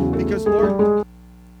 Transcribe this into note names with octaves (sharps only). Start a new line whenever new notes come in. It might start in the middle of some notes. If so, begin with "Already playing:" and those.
Already playing: E2 C#3 F#3
A3 A4
G#3 G#4
G#4
G3 G4
G#3 G#4